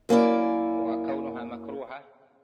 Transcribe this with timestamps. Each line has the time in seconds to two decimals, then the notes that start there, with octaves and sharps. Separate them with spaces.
0.09 F#2 A#3 C#4 E4 D5